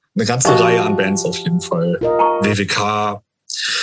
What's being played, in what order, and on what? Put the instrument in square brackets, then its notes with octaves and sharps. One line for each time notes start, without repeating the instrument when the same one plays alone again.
[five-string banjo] F3 F#4 [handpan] G4 [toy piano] D#5 C#6
[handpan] F4 A#4 D#5
[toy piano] A5 A#5 C#6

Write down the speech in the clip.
eine ganze Reihe an Bands auf jeden Fall WWK